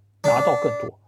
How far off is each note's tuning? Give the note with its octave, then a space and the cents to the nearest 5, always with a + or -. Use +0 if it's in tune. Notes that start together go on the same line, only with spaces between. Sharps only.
D4 -15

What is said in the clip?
拿到更多。